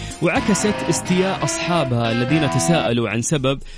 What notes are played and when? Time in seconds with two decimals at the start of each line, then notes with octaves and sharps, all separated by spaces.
0.37 A2 B3
0.58 G#2 C3
1.06 C#3 D#4
1.41 E4 F4
2.05 C4
2.28 E2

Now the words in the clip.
وعكست استياء أصحابها الذين تساءلوا عن سبب